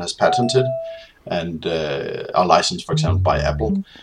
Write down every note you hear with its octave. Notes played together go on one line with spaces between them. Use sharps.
F#5
E5
D#3
F#2
D2
G3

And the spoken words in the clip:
has patented and uh, are licensed, for example, by Apple.